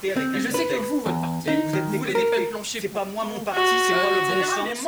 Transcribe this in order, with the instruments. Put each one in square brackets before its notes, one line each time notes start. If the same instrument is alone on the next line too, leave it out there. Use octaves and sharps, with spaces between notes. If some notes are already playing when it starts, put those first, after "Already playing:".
[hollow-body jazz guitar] C4
B4
E2
D#4
D#3
A#4
[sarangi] F#4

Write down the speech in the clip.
Et je sais que vous, votre parti, vous, voulez des peines planchées. C'est pas moi mon parti, c'est moi le bon sens,